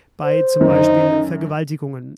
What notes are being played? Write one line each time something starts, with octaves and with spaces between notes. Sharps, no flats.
C5
F#2 D3 D#3 D#4